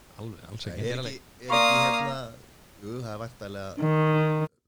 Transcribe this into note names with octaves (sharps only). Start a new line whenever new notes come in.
A#3 D5 F5 A#5 C6 C#6 D#6
D#3